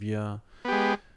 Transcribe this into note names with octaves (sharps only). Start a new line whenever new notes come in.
G#3 B3 G4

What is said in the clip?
Wir